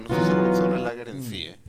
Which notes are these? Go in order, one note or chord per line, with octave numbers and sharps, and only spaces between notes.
E3 F#3 B3 D#4 F4